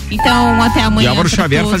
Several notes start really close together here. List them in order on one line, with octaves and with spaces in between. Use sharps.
A5 G#5 F6 B5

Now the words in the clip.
Então, até amanhã. e Álvaro Xavier todos.